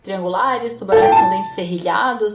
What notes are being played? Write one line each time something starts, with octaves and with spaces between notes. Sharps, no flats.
A4
G5
A5